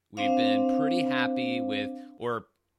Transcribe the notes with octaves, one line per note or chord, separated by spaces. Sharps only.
C4 D4 C5 F5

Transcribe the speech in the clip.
We've been pretty happy with, or